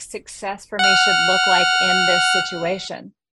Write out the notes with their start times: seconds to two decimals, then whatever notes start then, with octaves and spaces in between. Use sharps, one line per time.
0.79 F#5 F6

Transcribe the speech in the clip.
success for me should look like in this situation?